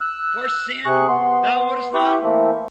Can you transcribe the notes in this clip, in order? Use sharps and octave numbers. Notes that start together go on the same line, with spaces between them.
E6 F#6
C3 G#4 C#6 F#6
B3 C6
E4 G4 B4 C#6
E3 A3 A#3 C4